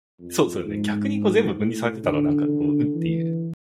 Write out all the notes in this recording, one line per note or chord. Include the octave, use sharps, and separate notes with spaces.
F2
G#2
A2
D3
D3
E3